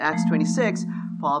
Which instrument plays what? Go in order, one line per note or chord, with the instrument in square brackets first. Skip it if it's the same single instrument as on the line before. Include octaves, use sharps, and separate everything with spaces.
[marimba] F3 A3 A#3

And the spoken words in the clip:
Acts 26, Paul